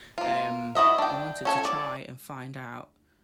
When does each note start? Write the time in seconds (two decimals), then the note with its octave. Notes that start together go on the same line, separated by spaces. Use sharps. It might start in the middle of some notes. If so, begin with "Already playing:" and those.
0.18 A#3 F4
0.75 E4 F#4 D#5 E5
0.98 D4 G5
1.45 C#4 A4 G#5
1.65 D5